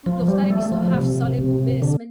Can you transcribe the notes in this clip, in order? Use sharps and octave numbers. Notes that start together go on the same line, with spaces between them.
F3
G3
A3
F3
C3
C3
D3